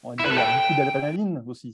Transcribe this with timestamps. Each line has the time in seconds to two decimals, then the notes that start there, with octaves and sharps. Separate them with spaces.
0.20 E4
0.26 B4
0.32 A4
0.38 G5